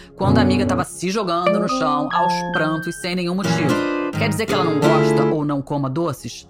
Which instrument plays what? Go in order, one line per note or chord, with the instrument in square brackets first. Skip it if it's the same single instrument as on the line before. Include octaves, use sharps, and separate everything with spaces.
[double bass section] F#2 B2 D3 C#4
[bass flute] G#3 [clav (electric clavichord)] D5
[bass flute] C4 [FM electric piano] D#6
[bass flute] F3 [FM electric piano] A5 G#6
[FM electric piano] G6
[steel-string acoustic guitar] F#2 A#2 E3 A#3 C#4 F#4
D4 F4 B4 C5 D5 D#5
G#2 D#3
A#2 D3 G#4 F5
D3 A3 E4 F4 G4 G#4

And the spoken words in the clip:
quando a amiga estava se jogando no chão aos prantos sem nenhum motivo. Quer dizer que ela não gosta ou não coma doces?